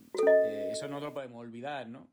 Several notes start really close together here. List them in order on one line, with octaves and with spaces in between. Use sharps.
F#4 A4 C#4 D#5